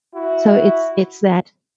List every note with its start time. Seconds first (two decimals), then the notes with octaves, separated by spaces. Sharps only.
0.15 E4 F#4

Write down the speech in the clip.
So it's it's that